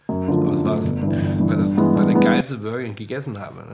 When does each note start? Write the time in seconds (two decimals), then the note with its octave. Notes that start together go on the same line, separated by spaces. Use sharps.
0.09 F#2
0.28 D3 F3 A3
0.47 F#2
0.65 D3 F3 A3
0.84 G1
1.03 G2 E3
1.21 G1
1.40 G2 E3
1.59 G2
1.77 E3 G#3 B3
1.95 G2
2.14 E3 G#3 B3